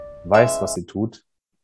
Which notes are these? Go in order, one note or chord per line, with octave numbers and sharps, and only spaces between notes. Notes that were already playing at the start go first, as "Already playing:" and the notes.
Already playing: D5
C#3 E3 G#3 E5